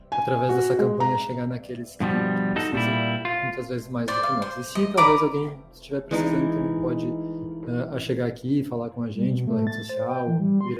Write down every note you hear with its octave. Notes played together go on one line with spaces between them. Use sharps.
G#5
F#4
G#3
A#5
G2 B2 F3 G3
D#4 F#4 A4
A#2 G3 E4
F4
C5 D5
F5
C5
D#5
B4 D5 A#5 D6
E3 G#3 D#4 A#4
G3
B2
A3
A6
C5
G5
E3
G3
C6